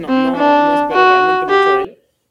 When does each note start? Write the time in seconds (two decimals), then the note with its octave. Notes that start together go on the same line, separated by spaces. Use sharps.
0.08 C4
0.36 D4
0.92 F#4
1.49 G4